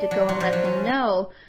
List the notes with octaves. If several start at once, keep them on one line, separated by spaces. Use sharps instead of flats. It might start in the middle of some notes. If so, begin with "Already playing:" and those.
Already playing: D4
F#3
F#3 F4
F3
F#3
C#4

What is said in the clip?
to go and let them know